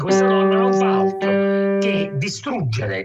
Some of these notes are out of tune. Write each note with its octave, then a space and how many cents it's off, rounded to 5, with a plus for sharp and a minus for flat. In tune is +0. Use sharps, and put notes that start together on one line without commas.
G3 -30
G3 +10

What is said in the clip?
questa donna non fa altro che distruggere